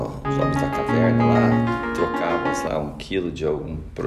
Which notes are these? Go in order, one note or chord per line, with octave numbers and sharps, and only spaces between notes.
C#3 G#3
D#5
C#4
G#3
A#2 C#4
C#4
G#3
D#5
C#4
F4
A#3
F4
C#4
F4
C#4